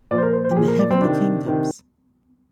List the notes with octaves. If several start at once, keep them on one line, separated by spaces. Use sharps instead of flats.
A#2 F3 D5
C5
A#4
C5
C5
G4
A#2 F3 G#4
A#4
D5
C4
C3 D#3 D4
C3 D#3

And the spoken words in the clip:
in the heavenly kingdoms.